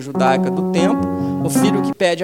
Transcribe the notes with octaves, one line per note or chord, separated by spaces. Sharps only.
F#3
F#3
F#3
F3 C#4
F#2
C#3
C#3
C4
F#3 C#4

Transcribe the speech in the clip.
judaica do tempo, o filho que pede